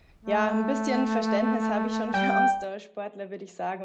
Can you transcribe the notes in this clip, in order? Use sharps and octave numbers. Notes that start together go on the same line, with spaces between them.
A3
G3 G5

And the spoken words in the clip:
ja, ein bisschen Verständnis habe ich schon für Ausdauersportler, würde ich sagen.